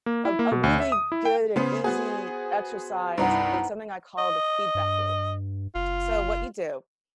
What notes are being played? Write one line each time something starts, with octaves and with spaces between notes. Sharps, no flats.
A#3
E4
A#3
B2
D2
E5
D#6
E4
G5
C#3 B3 C5
B3 F#4 G#4
C2 G2 B3 D#4 E4
D#5
G2
F#1 F4